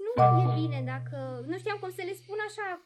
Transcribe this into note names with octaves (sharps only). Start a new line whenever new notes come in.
B2 D#5 F#5 D6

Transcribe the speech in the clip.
nu hmm. e bine dacă... Nu știam cum să le spun așa,